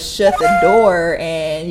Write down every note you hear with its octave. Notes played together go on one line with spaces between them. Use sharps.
G#5
F#5
D#6
F5